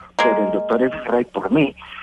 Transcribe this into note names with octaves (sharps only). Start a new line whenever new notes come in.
G#3 A#3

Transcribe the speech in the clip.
por el doctor Efra y por mí